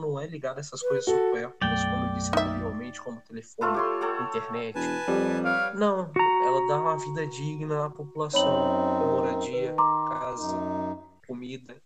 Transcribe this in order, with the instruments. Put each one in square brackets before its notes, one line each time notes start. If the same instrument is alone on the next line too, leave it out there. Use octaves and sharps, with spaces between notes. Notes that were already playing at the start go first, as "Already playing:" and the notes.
[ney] B4
[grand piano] F#4 [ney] A4
[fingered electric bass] B1 F#2 A3 [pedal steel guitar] D5 G5
[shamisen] D#4 E5
[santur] A3 F4 A4 B4
G4 C#5 C6
A4 C#5 F#5 G5
[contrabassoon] E1 [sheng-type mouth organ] B4 G#5 A5
[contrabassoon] F2 [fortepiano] G3
[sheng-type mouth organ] B4 C#5 G5 [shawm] F5
[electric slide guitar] F#4 A#5
[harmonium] F#2 C4 D#4 [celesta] C#5 B5 F#7
[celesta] A#4
[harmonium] D#3 [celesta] B4
[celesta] A#5 C6 D6
[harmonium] F#2 D#4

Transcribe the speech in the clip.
não é ligada a essas coisas supérfluas, como eu disse anteriormente, como telefone, internet. Não, ela dá uma vida digna à população, uma moradia, casa, comida,